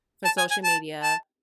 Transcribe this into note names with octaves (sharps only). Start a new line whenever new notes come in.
A5
G#5
G#5
A5
A5